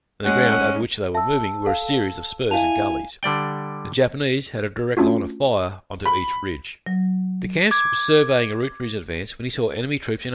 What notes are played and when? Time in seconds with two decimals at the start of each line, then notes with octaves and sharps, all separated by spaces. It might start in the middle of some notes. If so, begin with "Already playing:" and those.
0.25 G#3 C#4 F#5
1.15 E5 A5 E6
1.66 A4 F5
2.51 E4 D#5 F5 G#5 A5 F7
3.23 D3 G3 D5 G5
4.97 A3 C#4 D4 F4 F#4
6.05 B5
6.87 F#3
7.71 D6 G#6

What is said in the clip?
and the ground over which they were moving were a series of spurs and gullies. The Japanese had a direct line of fire onto each ridge. De Camps was surveying a route for his advance when he saw enemy troops in